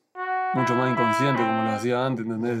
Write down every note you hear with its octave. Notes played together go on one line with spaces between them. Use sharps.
F#4
E4
E4
C4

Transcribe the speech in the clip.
mucho más inconsciente como lo hacía antes, ¿entendés?